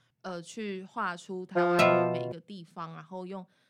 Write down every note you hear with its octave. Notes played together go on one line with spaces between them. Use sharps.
F3
B2 F4 E5